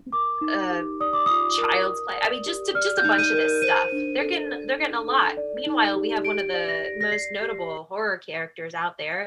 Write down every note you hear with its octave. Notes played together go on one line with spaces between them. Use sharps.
A#4 D6
D#4
G4
D5 D#6
D6
F4 D#6
A#4
A#4
D5
G4
D5 F6
G6
D#4
D#7
A#4
C5 D#7
D4
A4
D5
D#4
A4
D5
D#4
G4
G4 D7
D5
A#6
D5
A#6
D5 C7
G4